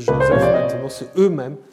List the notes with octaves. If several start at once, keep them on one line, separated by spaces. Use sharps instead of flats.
C#2 B4
C5
C3 F3 A#3 C#4 C#5
D5
D#5